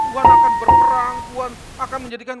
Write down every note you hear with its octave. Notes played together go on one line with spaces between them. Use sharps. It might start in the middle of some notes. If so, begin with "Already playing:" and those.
Already playing: A5
A#5
A#5